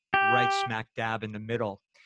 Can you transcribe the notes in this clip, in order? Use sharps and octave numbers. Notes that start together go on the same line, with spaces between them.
G4